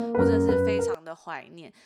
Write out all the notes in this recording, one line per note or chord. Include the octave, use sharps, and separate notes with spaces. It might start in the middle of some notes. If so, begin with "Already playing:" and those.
Already playing: A#3
B4
F#2 A#4
F#2 B4
A#4